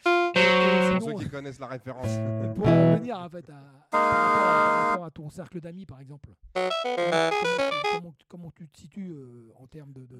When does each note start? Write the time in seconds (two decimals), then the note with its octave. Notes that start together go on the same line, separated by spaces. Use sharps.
0.06 F4
0.36 F#3 C5
2.04 A2
2.64 B2 E3 E4
3.93 G#3 A#3 D#4 F5
6.56 F#3
6.70 E5
6.84 B3
6.97 F3
7.12 E3
7.31 G#4
7.45 B4
7.58 C#4
7.71 D5
7.84 G#4